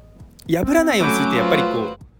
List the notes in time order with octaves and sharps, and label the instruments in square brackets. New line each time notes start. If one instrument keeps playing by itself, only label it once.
[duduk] C4
[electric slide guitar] F#3 [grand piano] A3 B5 G6 [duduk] C#4 [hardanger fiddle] D6
[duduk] F4 [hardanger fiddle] B4 C5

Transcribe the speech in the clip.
破らないようにするってやっぱりこ